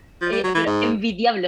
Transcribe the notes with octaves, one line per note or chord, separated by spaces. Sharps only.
F3
G3
F#3
E3
G#2